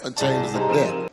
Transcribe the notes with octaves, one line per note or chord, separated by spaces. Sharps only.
C2 G#4 D5 A5
D#4 G4 G#4 C5 A#5
F3 C4 A#4 D#7 E7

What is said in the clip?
the chambers of death.